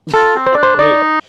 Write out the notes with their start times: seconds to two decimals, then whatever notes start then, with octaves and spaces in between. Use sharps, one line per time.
0.14 F4 A4
0.36 C4
0.47 C5
0.55 D4 D5
0.63 C5
0.79 D#4 D5